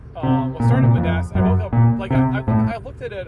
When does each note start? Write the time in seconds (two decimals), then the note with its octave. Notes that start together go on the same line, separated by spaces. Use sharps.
0.23 C3
0.60 A#2
0.71 C3
0.83 A#2
0.98 F2
1.35 F#2
1.73 A#2
2.11 C3
2.48 A2